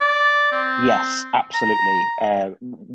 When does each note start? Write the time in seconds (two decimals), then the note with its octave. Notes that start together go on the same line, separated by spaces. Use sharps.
0.01 D5
0.52 C4
1.55 A#5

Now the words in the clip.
Yes, absolutely. Uh,